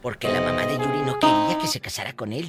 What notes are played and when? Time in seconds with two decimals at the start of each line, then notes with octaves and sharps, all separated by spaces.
0.24 B1 C3 D#5
0.79 G#4
1.23 C4 D#4 E4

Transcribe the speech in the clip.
Porque la mamá de Yuri no quería que se casara con él.